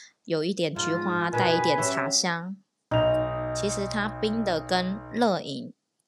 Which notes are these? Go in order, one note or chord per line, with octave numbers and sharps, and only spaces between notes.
G#2 F3 F4
F#2 B2 D#3 B4 G#5
F#3 C#4 G4 E5
B1 D#4 F7